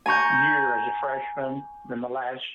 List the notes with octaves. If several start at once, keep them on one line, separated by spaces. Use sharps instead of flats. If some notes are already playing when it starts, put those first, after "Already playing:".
G#5 A#5 C#6 G6